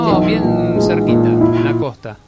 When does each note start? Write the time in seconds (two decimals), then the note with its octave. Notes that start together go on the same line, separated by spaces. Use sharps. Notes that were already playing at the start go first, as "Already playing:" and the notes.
Already playing: E3
0.10 B1
0.43 A#2
0.76 G#3
1.08 A#2
1.41 E4